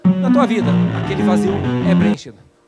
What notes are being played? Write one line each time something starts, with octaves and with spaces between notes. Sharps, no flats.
F#3
B3
A#3
A#1
A1
D2
G#2
F#1
B2
F2
G#2